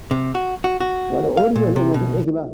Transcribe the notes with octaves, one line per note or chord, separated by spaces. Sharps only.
C3
F#4
F#4
F#4
F5
A#2
C3
B2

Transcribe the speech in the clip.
ولو عرج الأمور بالحكمة